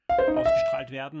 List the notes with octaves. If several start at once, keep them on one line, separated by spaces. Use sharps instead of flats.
F5
C5
D#4
D#5
E5